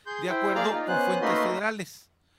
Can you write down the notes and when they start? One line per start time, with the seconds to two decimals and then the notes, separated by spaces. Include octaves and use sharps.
0.06 G#4 C6 G6
0.29 E4 C5 G5
0.55 A#3 G#4 D5 F5 A#5 F6
0.70 D#4 F4
0.88 B3 C#4 C5 F#6
1.21 A3 A#3 D#4 F#4 B4 C6